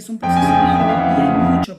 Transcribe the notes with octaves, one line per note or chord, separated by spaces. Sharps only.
F2 G5
G#5
C#3
G5
F2
E3 E5
F5
F2 F#5
C#3
F2